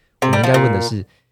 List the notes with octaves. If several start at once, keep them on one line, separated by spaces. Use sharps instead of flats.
C3
G3
F3
A#2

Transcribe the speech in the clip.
我们应该问的是，